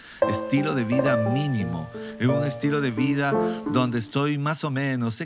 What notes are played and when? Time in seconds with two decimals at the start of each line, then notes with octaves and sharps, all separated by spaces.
0.22 A2 C5
0.57 G3
0.92 A2 D5
0.99 C5
1.06 D5
1.26 G3
1.60 A#2
1.94 A3
2.29 A#2 D5
2.63 A3
2.97 D3
3.32 F3 A3
3.66 D3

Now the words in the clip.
estilo de vida mínimo, en un estilo de vida donde estoy más o menos, sé